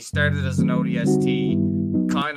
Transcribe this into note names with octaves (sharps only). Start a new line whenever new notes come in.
F#2 C#3 F#3
D#3 F#3 A3 C4
D3 G3 C4 D#4 F#4
G2 D#3 G3 B3 E4
F#3 B3 D#4